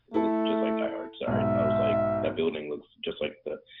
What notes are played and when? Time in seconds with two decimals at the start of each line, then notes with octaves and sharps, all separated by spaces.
0.14 A3 E4 A4
1.27 B1 G#2 E5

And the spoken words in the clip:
It looked just like Die Hard. Sorry. I was like, that building looks just like the